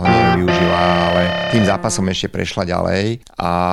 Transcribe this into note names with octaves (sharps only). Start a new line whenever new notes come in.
A#1 A#2 G4 G5
F3 D5 D#5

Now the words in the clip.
ho nevyužila, ale tým zápasom ešte prešla ďalej a